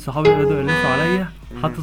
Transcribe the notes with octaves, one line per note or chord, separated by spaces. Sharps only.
F#2 G#4
B3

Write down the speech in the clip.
صحابي بدأوا يقلصوا عليا. حتى